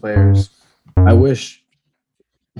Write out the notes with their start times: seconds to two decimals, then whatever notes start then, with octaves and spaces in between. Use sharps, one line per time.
0.16 G2
0.97 F#2